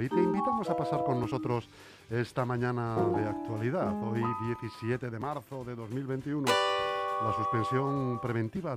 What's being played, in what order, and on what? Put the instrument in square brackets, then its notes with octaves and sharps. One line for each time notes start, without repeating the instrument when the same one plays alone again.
[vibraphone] A3 D#4 G4 A#5
G5 G#5 C#6
E4 B4 D#5 F5 B5
D#4
[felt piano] F3 F#3 F4 A#4 F5
D4 E4 D5 G#5
G#3
A5 B5 D#6
[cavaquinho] G4 B4 D5 [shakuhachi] C#6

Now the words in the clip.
y te invitamos a pasar con nosotros esta mañana de actualidad, hoy 17 de marzo de 2021. La suspensión preventiva